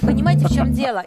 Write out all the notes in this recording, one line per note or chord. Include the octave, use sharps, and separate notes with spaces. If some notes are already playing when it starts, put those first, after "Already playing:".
D2 G#3 A#3
D3
D2 A3 B3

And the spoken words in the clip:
Понимаете, в чем дело?